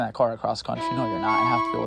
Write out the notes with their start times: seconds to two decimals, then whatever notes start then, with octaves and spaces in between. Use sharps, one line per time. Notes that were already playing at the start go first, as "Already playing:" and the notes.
0.75 E4
1.26 C#6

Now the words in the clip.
that car across country? No, you're not. And half the people